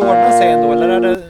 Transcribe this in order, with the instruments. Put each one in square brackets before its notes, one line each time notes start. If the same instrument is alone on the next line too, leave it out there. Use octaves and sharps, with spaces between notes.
[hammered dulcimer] A#2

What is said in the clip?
ordna sig ändå eller är det,